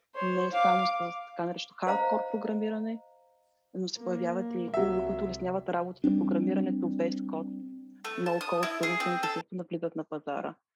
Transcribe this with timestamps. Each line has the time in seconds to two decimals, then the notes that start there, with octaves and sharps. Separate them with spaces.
0.15 C5 C#5
0.53 F5 D6
1.87 C5 D#5 F5 A#5
3.98 A#3
4.74 C2 F#3 E5
6.04 G3 G#3 C4 D4
8.05 A3
8.26 A5
8.41 D#6
8.63 E4
8.83 G#4
9.00 C4
9.23 A4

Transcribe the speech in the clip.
не само с така наречено хардкор програмиране, но се появяват и тулове, които улесняват работата, програмирането без код. No code solutions също навлизат на пазара.